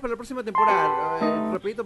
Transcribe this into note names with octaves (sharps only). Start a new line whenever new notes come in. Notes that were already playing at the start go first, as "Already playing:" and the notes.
A5 C6
G4 B4 F#5
A3 D#4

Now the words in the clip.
para la próxima temporada. Eh, rapidito